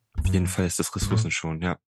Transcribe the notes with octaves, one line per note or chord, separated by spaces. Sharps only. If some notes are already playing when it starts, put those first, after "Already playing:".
E2
F#2
G2
A2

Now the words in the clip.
Auf jeden Fall ist das Ressourcen schon, ja.